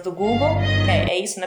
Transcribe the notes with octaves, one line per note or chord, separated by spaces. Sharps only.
G1 F#2 D#3 F5
D#5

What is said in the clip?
do Google, que é, é isso, né?